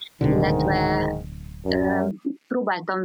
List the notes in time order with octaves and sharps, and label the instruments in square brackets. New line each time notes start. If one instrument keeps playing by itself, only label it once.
[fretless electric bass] D1 B2 D3 [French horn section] G#2 D#3
[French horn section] F#2